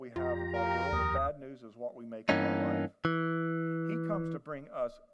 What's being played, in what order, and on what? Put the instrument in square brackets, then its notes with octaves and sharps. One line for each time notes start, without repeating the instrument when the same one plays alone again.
[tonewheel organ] F2 G4 A#5 [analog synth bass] F4
[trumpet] A#4 [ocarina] F5
[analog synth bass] D#2 [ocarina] D#6
[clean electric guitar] G2 E3 A#3 B3 C#4 D#4
E3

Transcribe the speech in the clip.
we have of our world, or bad news is what we make of our life. He comes to bring us